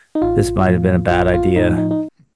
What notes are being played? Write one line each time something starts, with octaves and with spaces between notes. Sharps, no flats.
D#4
A1 F4
A2 F3
A1 F4
F4
A2 F3 D#4
D#4
D#4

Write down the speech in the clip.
This might have been a bad idea.